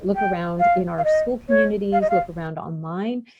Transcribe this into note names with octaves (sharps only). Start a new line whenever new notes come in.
G5
F5
F5
D#5
C#5
F5
D#5
F5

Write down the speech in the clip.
look around in our school communities, look around online